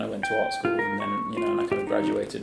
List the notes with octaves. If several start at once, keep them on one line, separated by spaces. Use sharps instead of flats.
G5
F4
A#4
C#6
F4
G4
D#4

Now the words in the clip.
I went to art school, and then you know, and I kind of graduated